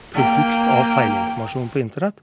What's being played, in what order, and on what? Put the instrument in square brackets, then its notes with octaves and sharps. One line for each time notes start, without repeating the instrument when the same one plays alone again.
[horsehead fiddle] A#3 G5